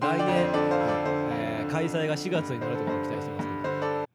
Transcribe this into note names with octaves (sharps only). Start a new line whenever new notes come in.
D3 G5 C6
D5 G5
F2
C5
D3 A4 D5
C5 F5
F2
A4 D5
D3 C5
F2
D3
F2
D3
G2
D3 C5
A4
G2 C5
D3
G2
D3 C5
A4 D5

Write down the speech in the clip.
来年、はいえー開催が4月になるってことを期待してますけど。